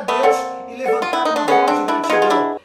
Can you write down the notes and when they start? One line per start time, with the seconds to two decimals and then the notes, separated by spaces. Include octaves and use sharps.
0.08 A3 B3
0.23 A#3 C4 A4 D5 F#5
0.85 A4 D5 F#5
1.02 F4
1.13 E4
1.25 D#4
1.36 D4
1.48 B3 C#4 G#4 B4 D#5 F#5
1.68 C4 D4
1.88 D4 E4
2.04 E4
2.09 D#4 F4 G#4 B4 D#5 F#5
2.22 F4
2.30 D4 E4